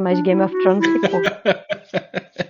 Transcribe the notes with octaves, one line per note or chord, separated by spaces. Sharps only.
D4
E4
F#4
E4
G4